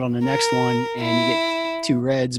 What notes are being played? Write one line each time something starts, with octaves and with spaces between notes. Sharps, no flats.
A#4
E4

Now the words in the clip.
on the next one and you get two reds